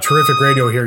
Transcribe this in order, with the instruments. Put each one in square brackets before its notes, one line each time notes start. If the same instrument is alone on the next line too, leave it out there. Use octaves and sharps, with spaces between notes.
[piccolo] D#6